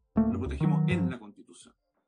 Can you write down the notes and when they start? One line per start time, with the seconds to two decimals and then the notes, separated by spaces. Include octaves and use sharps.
0.16 D1 A3 A#3
0.32 F#2
0.46 C#2
0.60 D#3 F#3
0.91 G2 F3 F#3